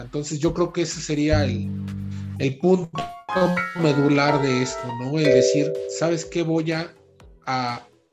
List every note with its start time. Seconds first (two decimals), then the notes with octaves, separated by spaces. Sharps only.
0.48 F4
1.32 G2 D3
2.95 F5 C#6
3.29 G#5 C6 D#6 G6 G#6
3.56 E6 F6 A#6 B6 C#7
3.79 B3 D4
4.27 G4 A4 A#4 E5 A#5
4.89 A#5
5.25 G4 B4 C#5 D#5